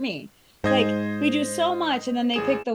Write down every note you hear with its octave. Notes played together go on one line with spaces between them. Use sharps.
G#2 C5 D#5 G#6
A1 G#4 E7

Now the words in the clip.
me. Like we do so much, and then they pick the